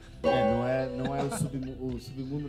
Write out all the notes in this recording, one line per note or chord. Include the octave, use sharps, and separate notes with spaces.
B4 C#5 F#5 G5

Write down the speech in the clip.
É, não é, não é o, submu- o submundo,